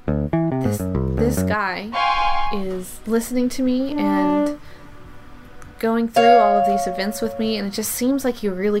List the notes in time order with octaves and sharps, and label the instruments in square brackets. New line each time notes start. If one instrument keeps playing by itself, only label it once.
[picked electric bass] D2
E3
C3
G#2
F#2
C2
D2
F#2
[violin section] F5 G5 G#5 C6 C#6
[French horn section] D4
[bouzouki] C#5 F5